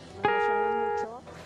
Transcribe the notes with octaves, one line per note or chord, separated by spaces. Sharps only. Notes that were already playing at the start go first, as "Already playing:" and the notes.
G#4 A#4